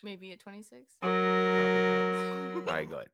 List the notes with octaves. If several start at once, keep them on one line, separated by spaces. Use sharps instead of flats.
F#3 A#4